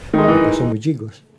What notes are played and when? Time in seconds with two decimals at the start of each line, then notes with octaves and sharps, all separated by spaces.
0.14 D#3
0.18 G#3
0.23 D#4
0.28 E3